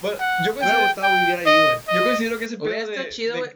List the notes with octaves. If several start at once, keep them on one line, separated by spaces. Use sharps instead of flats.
F#5
G5
G5
D#5
D#5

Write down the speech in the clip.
Bueno, yo Me hubiera gustado vivir ahí, güey. yo considero que ese pedo de, estado chido, de- güey.